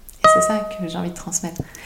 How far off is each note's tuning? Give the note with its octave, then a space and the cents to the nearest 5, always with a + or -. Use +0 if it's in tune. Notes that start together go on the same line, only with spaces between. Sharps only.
D#5 +20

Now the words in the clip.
Et c'est ça que j'ai envie de transmettre.